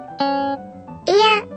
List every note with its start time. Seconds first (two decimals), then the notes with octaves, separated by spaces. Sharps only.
0.20 C#4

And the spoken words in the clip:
Er